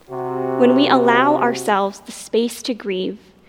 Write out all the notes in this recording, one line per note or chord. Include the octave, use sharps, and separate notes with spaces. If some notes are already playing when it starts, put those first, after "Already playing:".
C3 F#4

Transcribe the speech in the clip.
When we allow ourselves the space to grieve,